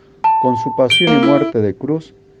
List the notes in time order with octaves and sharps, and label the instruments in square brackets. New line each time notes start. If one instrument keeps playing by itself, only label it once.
[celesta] A5
D7 G7
[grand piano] A#3
E4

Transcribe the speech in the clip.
Con su pasión y muerte de cruz,